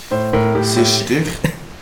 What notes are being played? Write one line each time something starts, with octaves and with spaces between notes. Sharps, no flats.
A2 C5
A2 A#4
A2 G4
A2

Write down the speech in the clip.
sie sticht